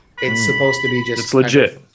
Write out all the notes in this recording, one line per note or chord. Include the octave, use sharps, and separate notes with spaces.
B5